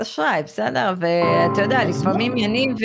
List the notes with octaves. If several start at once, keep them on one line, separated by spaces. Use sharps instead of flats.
A2 C#3 G3 C6